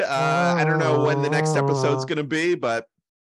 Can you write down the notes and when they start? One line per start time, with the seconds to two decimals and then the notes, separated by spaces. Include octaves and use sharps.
0.13 D#3
0.36 F3
0.60 D#3
0.83 C3
1.07 C#3
1.30 D#3
1.55 C#3
1.78 C3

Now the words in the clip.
Uh, I don't know when the next episode's going to be, but